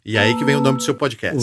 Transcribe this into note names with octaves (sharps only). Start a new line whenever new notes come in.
A#3 B4 A5 E6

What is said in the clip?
E aí que vem o nome do seu podcast.